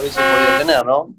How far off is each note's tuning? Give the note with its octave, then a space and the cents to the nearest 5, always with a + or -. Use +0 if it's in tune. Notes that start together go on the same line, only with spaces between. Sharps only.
C4 +40 F#4 -20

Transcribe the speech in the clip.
hubiese podido tener, ¿no?